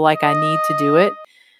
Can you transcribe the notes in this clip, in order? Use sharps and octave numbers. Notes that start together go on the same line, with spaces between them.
D#5